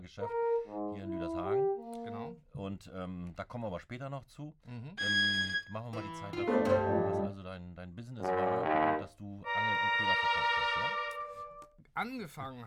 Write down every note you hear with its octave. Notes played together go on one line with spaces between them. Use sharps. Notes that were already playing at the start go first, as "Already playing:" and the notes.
A#4
G#2
E4
G4
A#3
G#6
E3
F4
A3 B3 C4 D4
G2 C5
A1 F3
F#2
D#2
A#4 B4 D5 A#5